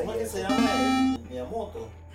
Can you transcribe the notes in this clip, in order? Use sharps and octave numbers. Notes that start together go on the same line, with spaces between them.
C4
A#3
C4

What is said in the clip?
¿Cómo es que eso. se llama el, el Miyamoto?